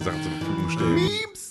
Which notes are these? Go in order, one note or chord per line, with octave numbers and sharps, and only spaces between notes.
D#3
E3
E3